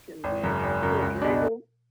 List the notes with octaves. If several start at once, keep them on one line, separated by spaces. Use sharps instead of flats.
G#1
F#2 C#3
G#1
F#2 C#3
C#2
B2 G#3 D4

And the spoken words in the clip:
Quer dizer, poxa, eu